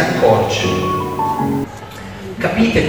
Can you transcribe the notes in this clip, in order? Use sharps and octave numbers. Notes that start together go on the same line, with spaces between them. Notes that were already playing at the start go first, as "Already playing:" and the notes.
Already playing: C#2 B2 F#3
F#1 F#2 D3 F#3 C#6
C#6
B5
A5
F#1 C#3 G#3 G#5